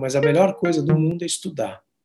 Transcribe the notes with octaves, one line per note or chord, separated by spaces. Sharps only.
A#4
F4
D#3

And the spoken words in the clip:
Mas a melhor coisa do mundo é estudar,